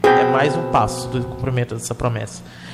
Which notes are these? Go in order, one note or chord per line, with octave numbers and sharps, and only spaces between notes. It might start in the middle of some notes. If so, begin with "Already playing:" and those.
B2 C4 G#4 G5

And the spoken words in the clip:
é mais um passo do cumprimento dessa promessa.